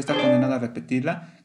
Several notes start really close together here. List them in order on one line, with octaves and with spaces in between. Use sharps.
G5 D4 C5 G#4 D5